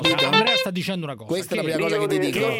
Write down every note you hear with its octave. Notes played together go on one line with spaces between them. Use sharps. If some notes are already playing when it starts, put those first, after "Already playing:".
C5
C5
A4
C5